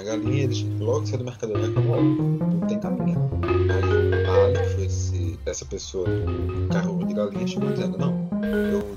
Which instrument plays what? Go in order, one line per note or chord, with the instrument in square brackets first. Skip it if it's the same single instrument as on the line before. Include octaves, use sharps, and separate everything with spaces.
[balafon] D#4
[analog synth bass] G#2 [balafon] F#4
[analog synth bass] G#2 [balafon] F4
[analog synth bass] B2 [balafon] F4
[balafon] F4
[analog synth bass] C#3 [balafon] D#4
[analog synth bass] D#3
F3
G#3
F#3
F3
C#3
F2
[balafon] F4
[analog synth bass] F#2 [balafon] F#4
[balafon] A#4
F#4
G#4
A#4
A#4
B4
A#4
[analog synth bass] G#2 [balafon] G#4
[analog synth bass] F2
[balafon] F#4
[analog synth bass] F2
[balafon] F#4
[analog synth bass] F#2
F3
F#3
F3
G#3
[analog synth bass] F#3 [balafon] F#4
[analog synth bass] G#3 [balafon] F#4
[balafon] G#4
[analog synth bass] F#3
[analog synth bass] F3 [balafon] A#4
[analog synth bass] G#3
[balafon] A#4
G#4
A#4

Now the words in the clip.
a galinha, eles logo cedo o mercadoria reclamou, ó, não tem galinha. Aí o Ali, que foi esse, essa pessoa do carro de galinha, chegou dizendo, não, eu